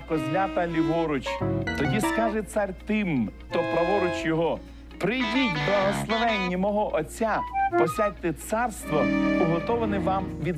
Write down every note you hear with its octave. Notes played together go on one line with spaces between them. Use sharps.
D#4
E4
C#5 A#5 C6 C#6
G#2 C#3 F#3 C#4 E4
E2 A#3 F#6 B6
C3 F#5
E4 D5 A#5 A6
E4 C5 G#5
B3 E4
D4
B3 D4
C#2
B3
B3
B5
G5
F4
D#6
D#3 G3 C#4 D#4 D5
F2 A#2 D#3